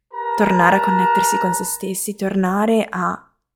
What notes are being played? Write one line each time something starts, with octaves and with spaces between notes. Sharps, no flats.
G4 A#4 B4 A5 A#5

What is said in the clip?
tornare a connettersi con se stessi, tornare a